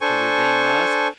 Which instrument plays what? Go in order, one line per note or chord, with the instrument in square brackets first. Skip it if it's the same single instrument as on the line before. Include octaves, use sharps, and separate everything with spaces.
[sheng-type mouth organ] D4 A4 C5 G#5 C#6